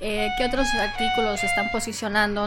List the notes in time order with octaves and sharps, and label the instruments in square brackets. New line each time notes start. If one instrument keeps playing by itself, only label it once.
[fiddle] F#5
G#5
F#5
F5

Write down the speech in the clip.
eh, qué otros artículos están posicionando